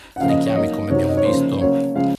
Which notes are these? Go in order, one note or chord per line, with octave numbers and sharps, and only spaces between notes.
F#5
C#3 F3 A#3 F5
D#5
C#5
D#3 F#3 A#3 D#5
C3 D#3 F#3 C#5
D#5
C#5
C#3 F3 A#3 C5
C#3 F#3 A#3 C#5
C#3 F3 G#3 F5